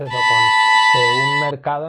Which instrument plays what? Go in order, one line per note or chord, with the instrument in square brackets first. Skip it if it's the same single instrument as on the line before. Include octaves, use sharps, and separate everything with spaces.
[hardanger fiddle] A5 B5